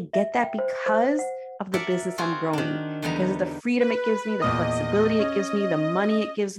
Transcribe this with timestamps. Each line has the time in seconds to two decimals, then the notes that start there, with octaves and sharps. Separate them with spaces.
0.13 E5
0.39 G5
0.59 C5
0.86 C5
1.19 F#5
1.74 A#4 D5 E5 F#5 A5
2.18 C4 F4 F#4 G#4
2.53 D#3 D4
3.02 E2 D3 G3 B3 D#4 A#5
3.81 B4
4.42 E2 A#2 D#5 D#6
5.19 C#4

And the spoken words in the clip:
get that because of the business I'm growing, because of the freedom it gives me, the flexibility it gives me, the money it gives